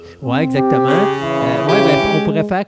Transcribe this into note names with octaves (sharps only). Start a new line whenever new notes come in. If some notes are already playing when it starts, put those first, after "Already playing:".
C4
G4
C#3
E3 C#4
C#3 C#4 G4
G#3